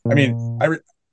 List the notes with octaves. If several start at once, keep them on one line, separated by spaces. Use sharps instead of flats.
A#2